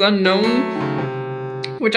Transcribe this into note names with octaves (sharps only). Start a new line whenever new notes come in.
F#3
A3
D#3
C#3
C3